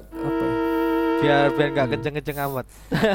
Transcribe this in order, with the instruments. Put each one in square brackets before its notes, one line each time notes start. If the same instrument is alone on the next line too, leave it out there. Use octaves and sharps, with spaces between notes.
[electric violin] E4 A#4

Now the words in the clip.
apa ya biar biar nggak Hmm. kenceng-kenceng amat.